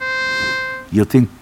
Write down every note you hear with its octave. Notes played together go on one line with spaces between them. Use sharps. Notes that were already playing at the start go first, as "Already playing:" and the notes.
Already playing: C5